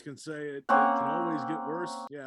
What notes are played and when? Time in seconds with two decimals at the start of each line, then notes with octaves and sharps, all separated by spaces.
0.69 A#3 C4 C#4 F#5